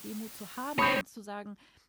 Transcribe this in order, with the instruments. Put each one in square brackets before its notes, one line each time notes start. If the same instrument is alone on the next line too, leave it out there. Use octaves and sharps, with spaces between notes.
[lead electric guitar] C4 C#5 [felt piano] B5 D#6 G6